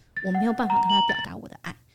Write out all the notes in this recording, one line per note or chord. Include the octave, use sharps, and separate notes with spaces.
A6
F#5
A#5
F#7
A6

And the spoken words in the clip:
我没有办法跟她表达我的爱。